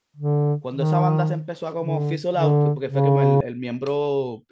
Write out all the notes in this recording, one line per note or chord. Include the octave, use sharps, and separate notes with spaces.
D3
D#3
D3
D3
C#3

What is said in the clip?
cuando esa banda se empezó a como fizzle out, porque fue como el, el miembro